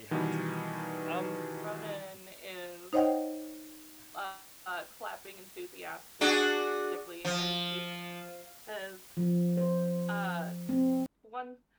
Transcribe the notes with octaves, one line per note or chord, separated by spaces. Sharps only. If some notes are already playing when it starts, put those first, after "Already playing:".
B2 D#3 E3 G3 B3
D#4 C5 C#5 D#5 F#5 G5
D4 F#4 G#4
F3
F3
C5
C4